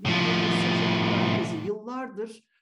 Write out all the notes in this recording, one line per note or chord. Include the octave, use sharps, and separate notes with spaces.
A2 F3